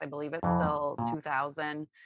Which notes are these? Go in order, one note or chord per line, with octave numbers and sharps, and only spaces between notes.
F2 C3 E3
A#2